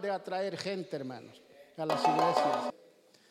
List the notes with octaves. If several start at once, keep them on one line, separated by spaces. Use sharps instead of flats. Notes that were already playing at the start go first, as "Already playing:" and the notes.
B3 C#4
F#5 A5
C5 F#5
C#4 D4
B3